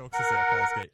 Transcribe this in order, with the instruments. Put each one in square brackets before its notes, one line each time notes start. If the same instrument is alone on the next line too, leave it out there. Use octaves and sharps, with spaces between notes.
[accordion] A#4 F#5